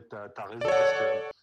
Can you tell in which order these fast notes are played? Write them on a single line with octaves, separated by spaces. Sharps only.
D5 A4 C#5 F#5